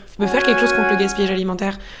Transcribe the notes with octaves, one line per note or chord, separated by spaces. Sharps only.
C#4 F#4 G#5